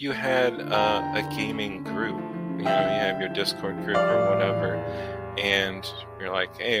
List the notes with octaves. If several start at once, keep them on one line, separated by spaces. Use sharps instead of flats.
A3
F4
F4
D3
E2 G5 A#5
D3
D3
D3
C#4
C#4
D3
A3
F3
F3
F3
C#3
D3 E5 G5
D3
G2
G2
F3
F3
C#2
F3
G3 D5 F5
A2
A2
E3
E2
E2
G3